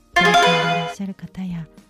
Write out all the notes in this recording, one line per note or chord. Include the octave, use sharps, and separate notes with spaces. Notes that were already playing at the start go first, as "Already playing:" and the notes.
F4
G#4
F5
B4